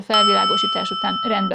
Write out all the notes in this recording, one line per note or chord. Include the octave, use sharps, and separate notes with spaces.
E6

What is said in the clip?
felvilágosítás után rendbe